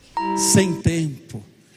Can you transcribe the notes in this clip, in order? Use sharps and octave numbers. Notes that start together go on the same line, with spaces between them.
G3 E4 A#5